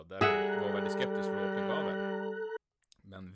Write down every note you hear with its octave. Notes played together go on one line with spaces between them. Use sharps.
G3 G#4 A4 E5 F#5 A#5 F#6